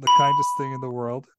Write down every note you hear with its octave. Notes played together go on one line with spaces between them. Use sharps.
B5